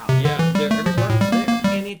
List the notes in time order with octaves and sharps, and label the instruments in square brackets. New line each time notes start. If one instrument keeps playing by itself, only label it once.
[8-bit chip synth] C3
D3
E3
G3
A3
F3
A#2
A2
G3
A#3
A#3
G3